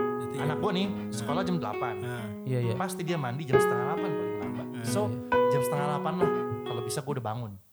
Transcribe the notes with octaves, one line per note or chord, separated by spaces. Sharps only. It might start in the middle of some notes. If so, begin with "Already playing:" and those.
Already playing: B2 G#4
B3
G#2
B3
F#4
G#3
F#3
F#4
F#3 G#4
D#4
B2
B3
B2 B4
F#3
B2 G#4
F#4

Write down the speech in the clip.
Berarti Anak gue nih sekolah jam 8. Nah, Iya iya. Pasti dia mandi jam setengah 8 paling lambat. So jam setengah 8 lah kalau bisa gue udah bangun.